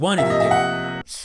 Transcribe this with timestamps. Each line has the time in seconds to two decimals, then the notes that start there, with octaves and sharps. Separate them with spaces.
0.18 C3 F3 A#3 E5
0.30 D#5
0.40 E5
0.51 F#5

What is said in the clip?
wanted to do. Uh,